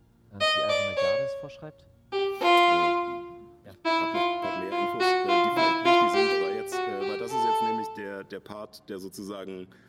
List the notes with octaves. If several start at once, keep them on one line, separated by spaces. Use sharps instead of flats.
D#5
D5
C#5
G4
F4
E4
F4
E4
F4
F#4
F4
E4
F4
G4
F#4
G4
A4